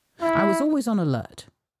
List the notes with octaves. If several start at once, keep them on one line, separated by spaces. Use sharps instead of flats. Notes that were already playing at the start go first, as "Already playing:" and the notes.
E4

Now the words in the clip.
I was always on alert,